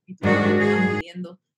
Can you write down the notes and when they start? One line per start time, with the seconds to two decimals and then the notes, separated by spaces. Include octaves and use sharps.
0.23 G#2 D#3 D4 F#4
0.57 G#4